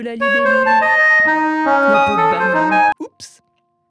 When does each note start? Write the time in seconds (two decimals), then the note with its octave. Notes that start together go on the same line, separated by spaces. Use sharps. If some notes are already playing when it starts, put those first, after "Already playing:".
0.21 C#5
0.45 C5
0.66 A5
0.81 D#5
1.27 D#4
1.66 C#4
1.94 D#6
2.17 A4
2.39 C5
2.54 D#4
2.71 G#5